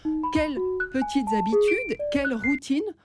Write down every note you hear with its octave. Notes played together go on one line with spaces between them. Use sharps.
D#4
B5
F#4
F#6
G#5
A5
G#4
D7
D5
F#6
C7